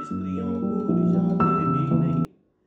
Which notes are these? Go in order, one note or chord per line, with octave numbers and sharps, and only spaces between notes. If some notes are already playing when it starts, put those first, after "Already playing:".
Already playing: E6
F#2
A#3
G3
A#1
G3
E2 E6
C#3
E2